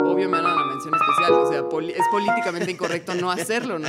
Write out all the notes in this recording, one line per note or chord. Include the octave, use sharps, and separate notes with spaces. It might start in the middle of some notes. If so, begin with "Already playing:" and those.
Already playing: D4 F#4 A#4
E6
D#6
D6
E6
D#6
D6
D#6
F4 G#4 B4
A#5
F5